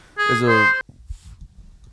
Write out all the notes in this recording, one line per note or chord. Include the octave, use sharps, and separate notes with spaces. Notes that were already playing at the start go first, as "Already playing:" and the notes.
G#4
C5